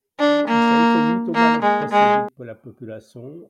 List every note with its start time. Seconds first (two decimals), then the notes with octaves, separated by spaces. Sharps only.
0.19 D4
0.47 A#3
1.34 A#3
1.62 G#3
1.91 G#3